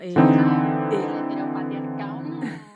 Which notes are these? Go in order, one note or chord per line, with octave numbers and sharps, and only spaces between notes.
D3 E3 C4 D#4